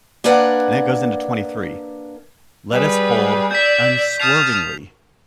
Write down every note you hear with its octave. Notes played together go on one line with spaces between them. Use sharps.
A#3 D4 A#4 B4 D5 F#5
G3 G#4 B4
D5 E6 G6 G#6 B6
A5 D#6 F6 G6 C7 F7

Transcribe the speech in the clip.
And it goes into 23. Let us hold unswervingly